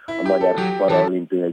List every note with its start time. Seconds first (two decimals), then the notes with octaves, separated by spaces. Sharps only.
0.08 E4
0.26 G4
0.41 A4
0.58 F#3 G4
0.89 E3 A4